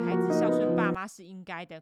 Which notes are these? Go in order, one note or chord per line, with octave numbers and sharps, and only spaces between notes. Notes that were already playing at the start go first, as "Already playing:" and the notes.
Already playing: F3 A#3
A#3 F#4
A#3 D#4
B3
F3